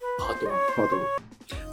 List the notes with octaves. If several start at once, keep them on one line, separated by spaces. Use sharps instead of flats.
B4
C5
D#5
C#5
C5
C#5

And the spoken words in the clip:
パート1パート1。